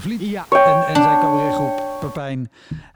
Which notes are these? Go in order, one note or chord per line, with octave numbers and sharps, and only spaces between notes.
C#5 G5
D4